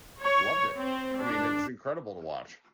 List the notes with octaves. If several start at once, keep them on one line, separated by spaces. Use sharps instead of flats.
C#5
C4
D4